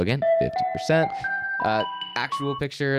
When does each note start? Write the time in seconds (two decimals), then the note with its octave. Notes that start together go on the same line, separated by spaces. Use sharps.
0.22 E5
0.56 F#5
1.03 G5
1.24 G6
1.60 B5
1.80 F#7
2.01 F#7
2.32 C#6